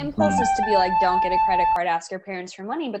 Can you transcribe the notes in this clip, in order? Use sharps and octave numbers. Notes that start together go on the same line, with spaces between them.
G5
A5
G5
G5
A5
A5